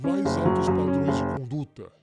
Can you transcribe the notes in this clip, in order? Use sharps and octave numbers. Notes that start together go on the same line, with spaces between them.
C#4
F#1
F#3
F#2
C#4
F#1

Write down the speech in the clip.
mais altos padrões de conduta